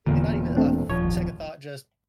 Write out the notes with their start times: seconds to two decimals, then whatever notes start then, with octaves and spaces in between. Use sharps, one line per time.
0.06 E1 E2 A#2 D3
0.56 A3 C4 D4
0.90 D#1 F3 C#5
1.05 G#1